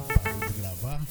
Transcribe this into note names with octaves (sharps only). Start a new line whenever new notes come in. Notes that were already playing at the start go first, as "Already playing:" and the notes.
Already playing: C#3
A4
A3 A4
A4